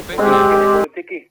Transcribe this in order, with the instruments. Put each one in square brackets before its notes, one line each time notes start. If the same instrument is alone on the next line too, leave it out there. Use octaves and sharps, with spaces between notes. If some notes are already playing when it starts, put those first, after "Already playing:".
[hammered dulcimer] G#3 C4 [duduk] G4